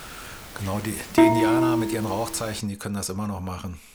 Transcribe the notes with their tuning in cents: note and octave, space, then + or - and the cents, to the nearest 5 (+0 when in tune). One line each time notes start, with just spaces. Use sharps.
E4 +0 A#5 +0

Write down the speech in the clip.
genau, die, die Indianer mit ihren Rauchzeichen, die können das immer noch machen.